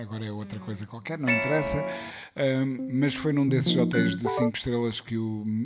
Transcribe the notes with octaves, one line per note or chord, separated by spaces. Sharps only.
A#3 C#4 E4 A#4 A6 C#7 E7
C4
C3 D#3 C4
F3 A#3 D#4
F3 F#3 C#4 F#6
G4 A4 F#5 B5
A4 D5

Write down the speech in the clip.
agora é outra coisa qualquer, não interessa. Um, mas foi num desses hotéis de 5 estrelas que o,